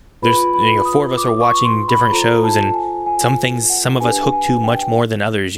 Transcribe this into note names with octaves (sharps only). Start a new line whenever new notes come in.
F4 G#4 B4 B5
B5
D#6
D6
C#6
C6
B5
F4 A4 C5 A#5
A5
G#5
G#5
F#5
D4 G4 B4 G#5
G#5
G5